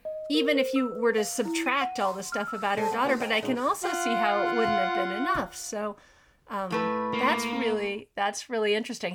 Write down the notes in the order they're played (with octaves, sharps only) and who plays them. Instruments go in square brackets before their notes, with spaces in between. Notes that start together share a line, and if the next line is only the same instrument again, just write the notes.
[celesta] D#5
A#4
C5
E6
B4
F5
E4
D#7
F#5
C6
F6
E6
[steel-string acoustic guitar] A4 C5 D5 G#5 A5
G#3 B3
A#3 B3 D#4 F4 G4
C5 D#5 G5 G#5 A#5
F#2 B2 G#3 C#4 D#4
[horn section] F4 F#5
[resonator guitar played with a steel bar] A2 A3 B4
[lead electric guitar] A#3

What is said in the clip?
Even if you were to subtract all the stuff about her daughter. But I can also see how it wouldn't have been enough. So. Um, that's really that's really interesting.